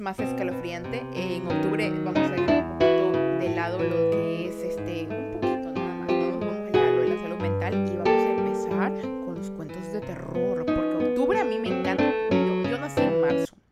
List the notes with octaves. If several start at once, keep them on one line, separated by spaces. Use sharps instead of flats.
B2 C4
B2
C3
F#3
D#3 C#4
F#3
C#3 C#4 D#4
F4
E2 D4 E4
E3 E4 F#4
C#3
A2
E3
G#3
E3
G#2
A3
C4 F4 G4
F3 F4 G4
C4 F4 G4
G#3
B2 F#4 G#4
G#3
G2
G3
A#3 G4 A4
G3
G3
C4
G3
E3
C3
B3
F3 C#4 D#4
B3
A3
F#3 C4
C#4
A3 C4 D4
F#3 C#4
C#3 C#4
E3 C4 D4
C#4